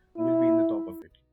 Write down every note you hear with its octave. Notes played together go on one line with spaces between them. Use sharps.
E4